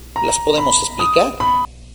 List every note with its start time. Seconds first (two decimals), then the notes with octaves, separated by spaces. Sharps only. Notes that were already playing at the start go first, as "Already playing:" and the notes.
0.16 A#5
0.58 B5
0.99 D#6
1.40 B5